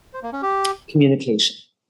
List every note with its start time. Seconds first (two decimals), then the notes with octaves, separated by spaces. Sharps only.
0.14 C5
0.23 A#3
0.33 C#4
0.42 G4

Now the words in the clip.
communication.